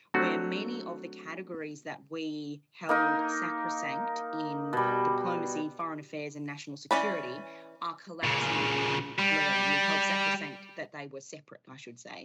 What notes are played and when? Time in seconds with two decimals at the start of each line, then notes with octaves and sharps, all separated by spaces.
0.14 F#3 A3 C4 D4 F#4 G4
2.89 A#3 D#4 A#4
4.73 B2 G3
6.91 E3 C#4 D5 B5
8.24 A#2 C#3
9.19 G3